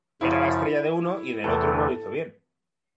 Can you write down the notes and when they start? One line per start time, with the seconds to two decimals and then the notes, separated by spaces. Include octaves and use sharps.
0.21 F#2 C#3 F3 E4
1.44 E2 C3 E3 A3 A4
1.75 A4